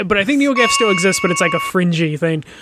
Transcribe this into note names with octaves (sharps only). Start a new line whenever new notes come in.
C#6 C#7 E7 F7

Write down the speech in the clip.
Uh, But I think NeoGaf still exists, but it's like a fringy thing.